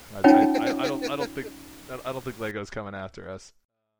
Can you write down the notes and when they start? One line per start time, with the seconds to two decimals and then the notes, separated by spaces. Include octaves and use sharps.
0.24 C#4 D#4 F4 C#5 F#5 G5